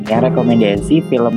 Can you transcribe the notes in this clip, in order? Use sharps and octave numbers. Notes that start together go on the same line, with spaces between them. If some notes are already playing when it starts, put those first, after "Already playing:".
E3 F#3 G#3 G4 C5